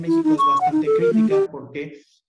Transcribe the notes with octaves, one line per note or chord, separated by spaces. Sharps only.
E4
D#4
C#6
F#5
D#4
A4
A#4
A3
G4